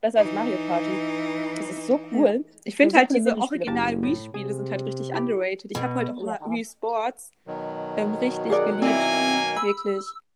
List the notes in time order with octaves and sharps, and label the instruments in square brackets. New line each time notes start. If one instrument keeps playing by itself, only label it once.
[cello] E3 D#4
[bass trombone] F#1 [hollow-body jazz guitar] A#3 G4 A5
[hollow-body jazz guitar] A2
[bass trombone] C3 [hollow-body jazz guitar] G#4
[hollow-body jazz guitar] E4 G4
[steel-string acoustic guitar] B2
[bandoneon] B2 D#3 F#3
[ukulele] G#4 A#4 D5 [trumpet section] F#5
[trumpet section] A#3 G#5 [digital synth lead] C4 [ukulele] E4 D5
[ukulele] B5 [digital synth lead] E6